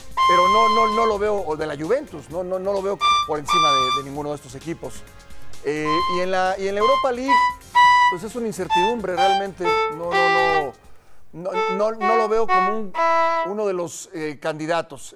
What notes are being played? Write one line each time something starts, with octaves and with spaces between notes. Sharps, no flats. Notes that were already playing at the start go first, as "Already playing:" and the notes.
C6
D6
D6
C6
C6
B5
B5
A5
G5
A4
G4
A4
F#4
F#4
E4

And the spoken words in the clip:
pero no, no, no lo veo, o de la Juventus, no, no, no lo veo por encima de, de ninguno de estos equipos. Eh, y, en la, y en la Europa League, pues es una incertidumbre realmente. No, no, no, no, no, no lo veo como un, uno de los eh, candidatos.